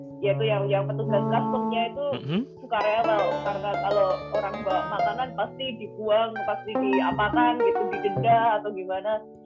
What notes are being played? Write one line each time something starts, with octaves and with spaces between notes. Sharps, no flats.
C#3
A3
B5
E4
C5
D4
G3
F5
D#5
D5
C#5
G#3
D#4
F5
G5
C4
A#5
C#2
D#4
A#4
F#4
G5
C3